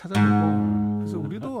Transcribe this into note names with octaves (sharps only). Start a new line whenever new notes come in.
G#2